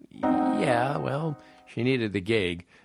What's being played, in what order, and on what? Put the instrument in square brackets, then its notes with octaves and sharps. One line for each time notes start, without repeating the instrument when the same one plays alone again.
[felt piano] C4 D#4 F#5